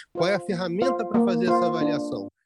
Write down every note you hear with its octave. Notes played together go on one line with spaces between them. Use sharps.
F4 C5 F5
A#3
F4 C5 F5
A#3
F4 C5 F5
D4